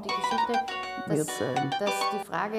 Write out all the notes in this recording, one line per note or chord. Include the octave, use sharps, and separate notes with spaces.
F#4 B4 D5 C#6
B5
G5
A#5
G5
F#4 C#5 F#5
F#5
F#4 B4 D5
F#5
G5
G4 B4 D5 D6
C#6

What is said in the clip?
die Geschichte, dass, dass die Frage